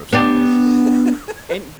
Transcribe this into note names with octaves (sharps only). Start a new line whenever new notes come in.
B3 D4 G4